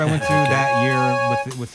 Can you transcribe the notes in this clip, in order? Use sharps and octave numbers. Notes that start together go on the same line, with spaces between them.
C#5 G#5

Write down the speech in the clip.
I went through Okay. that year with with